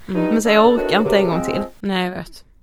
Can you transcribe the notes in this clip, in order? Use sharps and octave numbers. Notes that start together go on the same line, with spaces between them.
G2 D#4
D3 A4
F#2 A2 D#3 B3 D4 F#4
C#2 F#2 C3
F3 G#3 C4